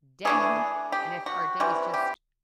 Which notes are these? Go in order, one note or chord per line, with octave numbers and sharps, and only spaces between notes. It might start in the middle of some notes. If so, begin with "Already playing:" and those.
E3 A3 D4 G#4
G4
F#4
C3 E3 G3
G4